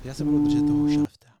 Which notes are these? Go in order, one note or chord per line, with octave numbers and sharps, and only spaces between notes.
D3